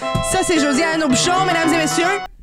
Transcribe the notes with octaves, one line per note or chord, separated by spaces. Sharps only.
C4 E5
A3
G3
E3
D#3 E5
C3
D#3 F#5
E3
C3
D#3
E3
F#3